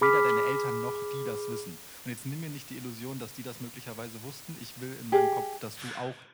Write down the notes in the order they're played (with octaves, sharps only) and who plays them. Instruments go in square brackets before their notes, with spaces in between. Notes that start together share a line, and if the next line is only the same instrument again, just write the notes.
[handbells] G#4 B5 D6 F6 B6
[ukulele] G4 G#4